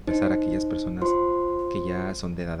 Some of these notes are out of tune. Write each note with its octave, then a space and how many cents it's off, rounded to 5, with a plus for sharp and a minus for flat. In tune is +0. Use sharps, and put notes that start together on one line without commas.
D#4 +0 C5 +0
F4 +0 C5 +5 C6 +0